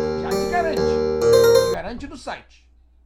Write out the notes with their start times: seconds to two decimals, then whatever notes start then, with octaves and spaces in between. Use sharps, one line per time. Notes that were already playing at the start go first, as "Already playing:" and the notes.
Already playing: D#2 D#3
0.31 G3
0.77 D#2
1.22 A#2
1.33 C5
1.44 A#4
1.55 C5